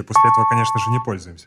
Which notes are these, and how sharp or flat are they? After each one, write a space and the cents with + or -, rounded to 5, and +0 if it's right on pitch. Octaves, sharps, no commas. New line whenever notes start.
A5 +5 C#6 -5